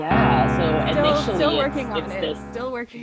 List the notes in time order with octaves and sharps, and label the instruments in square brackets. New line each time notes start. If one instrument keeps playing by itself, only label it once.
[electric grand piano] C#2 B2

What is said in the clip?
yeah. So still, initially, still working it's, on it's it. This, still working.